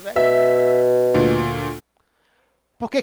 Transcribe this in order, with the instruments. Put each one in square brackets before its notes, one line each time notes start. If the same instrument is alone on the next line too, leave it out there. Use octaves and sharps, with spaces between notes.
[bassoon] B2 [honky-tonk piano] E5
[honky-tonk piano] D2 A#2